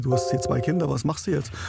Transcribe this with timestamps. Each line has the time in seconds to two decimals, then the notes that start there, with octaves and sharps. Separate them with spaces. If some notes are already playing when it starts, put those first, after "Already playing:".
0.12 F#4 G4 C5 F5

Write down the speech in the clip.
du hast hier zwei Kinder, was machst du jetzt?